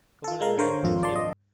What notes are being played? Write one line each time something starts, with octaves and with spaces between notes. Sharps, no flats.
F4 A4
G#3 A#4 F5
D3 A#4 C5 C#5
G#1 F2 F4
D5 A5 C6
D#5